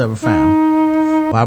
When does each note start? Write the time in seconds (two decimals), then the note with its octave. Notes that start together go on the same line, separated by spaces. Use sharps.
0.22 D#4